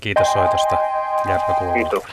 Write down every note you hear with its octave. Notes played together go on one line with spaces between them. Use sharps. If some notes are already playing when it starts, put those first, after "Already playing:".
D#5 G5 G#5 C6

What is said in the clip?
Kiitos soitosta. Jääpä kuulua. Kiitos.